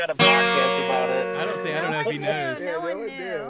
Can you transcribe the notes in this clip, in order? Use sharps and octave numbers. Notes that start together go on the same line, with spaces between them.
F#3 A#3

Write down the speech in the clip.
on a podcast about it. I don't think I don't know if he No knows. Yeah, No they one would knew.